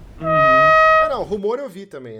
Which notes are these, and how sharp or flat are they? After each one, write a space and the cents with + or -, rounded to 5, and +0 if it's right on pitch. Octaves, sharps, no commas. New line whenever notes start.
D#5 +30